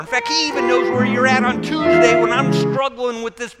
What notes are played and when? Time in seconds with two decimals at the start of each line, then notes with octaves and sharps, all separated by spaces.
0.11 A#4
0.51 F4 G4 B4
0.95 A#2 G#3 A3 B3 C4
1.44 E2 D4
1.80 E2 D#3 F4 E5 F5
2.33 C#3 E3 G#3 G#4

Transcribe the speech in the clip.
In fact, he even knows where you're at on Tuesday when I'm struggling with this